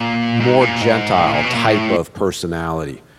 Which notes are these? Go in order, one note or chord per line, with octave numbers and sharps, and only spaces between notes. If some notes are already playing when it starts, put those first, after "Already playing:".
Already playing: A#2
G#2
A#2
G#2
A#2
A2
A#2
B2
A#2
A2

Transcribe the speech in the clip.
more gentile type of personality.